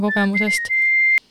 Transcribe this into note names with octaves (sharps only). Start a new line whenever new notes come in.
A6
C7
C7
A#6
C7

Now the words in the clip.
kogemusest